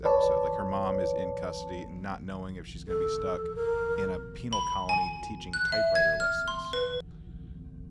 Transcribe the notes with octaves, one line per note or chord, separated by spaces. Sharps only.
B4 C#5 D5 A5
A4
A#4
B5
G#5
F#6
E5
G#6
F6
C6
B4